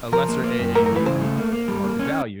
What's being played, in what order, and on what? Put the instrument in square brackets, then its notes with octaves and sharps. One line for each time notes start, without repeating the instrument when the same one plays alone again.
[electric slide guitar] F3 [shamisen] A#4
[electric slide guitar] A#3
A#3
F#2
[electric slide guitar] A3 [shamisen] A#4
[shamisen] A#4
[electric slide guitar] E3 [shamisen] B4
[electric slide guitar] C#3 [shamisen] C5
[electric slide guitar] A3
A#3
A#3
G3
A#3
C#4